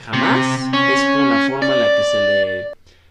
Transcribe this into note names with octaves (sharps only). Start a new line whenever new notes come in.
C3
C#4
D5